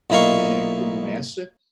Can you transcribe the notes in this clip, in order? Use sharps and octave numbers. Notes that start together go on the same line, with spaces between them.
B1 A#2 E4 D#5 F5 C#6